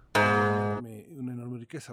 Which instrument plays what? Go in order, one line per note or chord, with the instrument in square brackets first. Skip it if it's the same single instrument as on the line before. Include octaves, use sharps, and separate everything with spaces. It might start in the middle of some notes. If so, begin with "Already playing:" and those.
[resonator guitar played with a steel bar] G#2